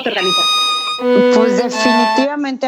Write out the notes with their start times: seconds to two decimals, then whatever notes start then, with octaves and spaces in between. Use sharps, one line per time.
0.22 D#6
1.01 B3
1.74 A3 A5